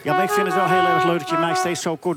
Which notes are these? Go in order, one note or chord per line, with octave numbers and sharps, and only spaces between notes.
F#4
G#4
F#4
F#4
E4
F#4